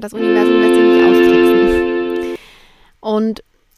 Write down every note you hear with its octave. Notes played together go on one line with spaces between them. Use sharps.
C4 F4 A4